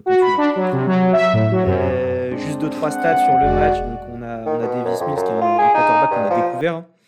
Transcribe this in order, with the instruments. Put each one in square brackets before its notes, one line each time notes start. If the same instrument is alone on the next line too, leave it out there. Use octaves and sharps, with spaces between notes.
[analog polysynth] F#4
B5
D4
F#3
C3
F#3
E5
A2
F#3
F#2
[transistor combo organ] G#3 C4 D4
[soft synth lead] F#5
[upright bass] F1 [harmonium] G#3 F#4 D5
[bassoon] D#3
B2
F#2
F2
F#2
F4
G#4
D#4
G2
F3